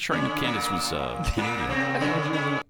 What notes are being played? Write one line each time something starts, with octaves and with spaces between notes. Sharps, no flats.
C#3 C#4
A#2 A#3
A#2 A#3
C3 C4
C#3 C#4
C#3 C#4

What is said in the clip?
sure I knew Candice was uh, Canadian. I didn't know she was in